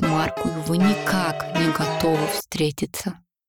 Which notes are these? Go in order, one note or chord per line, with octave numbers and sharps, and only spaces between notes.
G3 C5 E5
G#4
D3 F#4 E5
D#4 F4 A#4
D#3 F#4 G#4
A2 G3 B4